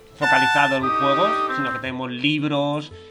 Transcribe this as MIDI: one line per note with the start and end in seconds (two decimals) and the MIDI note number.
0.23 0.64 78
0.23 0.76 81
0.83 1.53 62
0.83 1.53 63
0.83 1.53 67
0.83 1.45 87
1.49 1.77 60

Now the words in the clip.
focalizado en juegos, sino que tenemos libros,